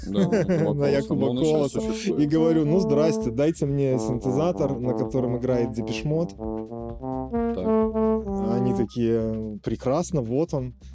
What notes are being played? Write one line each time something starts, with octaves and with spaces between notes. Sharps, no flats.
F3
G3
A3
A#3
A#3
A3
A#3
A#3
A3
A2
G2
G2
A2
A#2
C3
A2
G2
A2
A#2
C3
A#3
A3
A3
G3